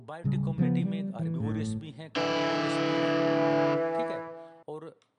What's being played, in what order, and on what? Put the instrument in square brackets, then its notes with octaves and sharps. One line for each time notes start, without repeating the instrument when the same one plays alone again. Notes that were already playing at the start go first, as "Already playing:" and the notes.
[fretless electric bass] D1 C#3 G3
C#3 F3 G3 B3
G3
E3
G1 A2
[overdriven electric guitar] D3 E4 [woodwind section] E3